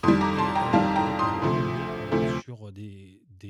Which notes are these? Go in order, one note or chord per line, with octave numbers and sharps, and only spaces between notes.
F2 D#3 G3 C6 D#6
A#5 D6
A5 C6
G5 A#5
F2 D#3 G3 F5 A5
G5 A#5
C6 D#6
D2 C3 F3 A3
D2 C3 F3 A3